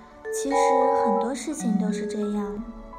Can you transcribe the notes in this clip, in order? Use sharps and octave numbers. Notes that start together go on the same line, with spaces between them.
A4
A#4 C#5 G5 G#5 B5
F#3
G#4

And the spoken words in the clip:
其实很多事情都是这样，